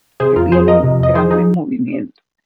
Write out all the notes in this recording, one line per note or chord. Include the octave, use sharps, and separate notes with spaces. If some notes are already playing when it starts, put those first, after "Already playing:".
C3 G#4 C5
F2 F4 A#4
F2 G#4 C5
F3 A#4 D#5
C3
F2 D#5
F3 G#4 C5
F3 D#4 G#4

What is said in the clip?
se vienen grandes movimientos.